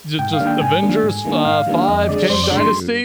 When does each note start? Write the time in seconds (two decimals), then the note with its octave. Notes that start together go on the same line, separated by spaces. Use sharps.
0.19 G#2 G5
0.33 F5
0.40 D#3 G3 A#3 D4
0.47 G5
0.61 G#2 G#5
0.82 D#3 G3 A#3 D4
1.03 G#2
1.25 D#3 G3 A#3 D4
1.45 G#2 F5
1.67 D#3 G3 A#3 D4
1.88 F2 D#5
2.09 D3 G#3 D5
2.29 F2 C5
2.44 D5
2.51 D3 G#3
2.57 C6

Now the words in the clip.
just, just Avengers uh, 5, King Shoot, Dynasty.